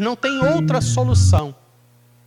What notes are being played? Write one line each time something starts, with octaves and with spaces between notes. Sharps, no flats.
F6
D#3
A#2
F#2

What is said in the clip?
não tem outra solução.